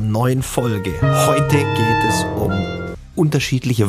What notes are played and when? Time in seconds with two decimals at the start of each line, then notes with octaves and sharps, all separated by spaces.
0.58 A#4
1.02 C#3 D#5
1.49 G#2 E4 A5 B5
2.07 F1 F2 D#5
2.50 F5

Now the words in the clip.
neuen Folge. Heute geht es um unterschiedliche